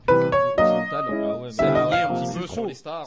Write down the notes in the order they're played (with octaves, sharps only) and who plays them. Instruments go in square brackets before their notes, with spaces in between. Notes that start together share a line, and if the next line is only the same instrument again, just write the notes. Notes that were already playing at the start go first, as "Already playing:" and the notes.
[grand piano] C3 E3 G3 [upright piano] B4
[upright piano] C#5
[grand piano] F#3 A#3 D4 [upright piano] D#5
[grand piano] G#3 C#4 E4
[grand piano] D3 G3 B3 E4 A4 [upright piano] E5
[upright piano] D#5
F5
[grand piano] C3 F3 A#3